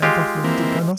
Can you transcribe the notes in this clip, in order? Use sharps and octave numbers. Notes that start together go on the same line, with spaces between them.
G#3 F4 G4
E3 A#3 C4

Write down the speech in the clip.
einfach, die können auch